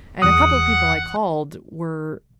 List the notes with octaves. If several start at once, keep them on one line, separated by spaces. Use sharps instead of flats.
E2 F#5 D#6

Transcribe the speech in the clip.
and a couple of people I called were